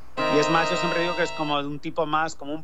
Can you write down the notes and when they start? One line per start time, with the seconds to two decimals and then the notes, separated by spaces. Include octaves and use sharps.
0.18 D#3 C4 A#4 C5 D#5 E5 A#5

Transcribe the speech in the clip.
Y es más, yo siempre digo que es como de un tipo más, como un